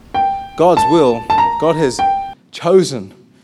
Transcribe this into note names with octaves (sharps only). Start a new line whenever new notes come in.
G5
A5
A5
A#5
G5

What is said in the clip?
God's will, God has chosen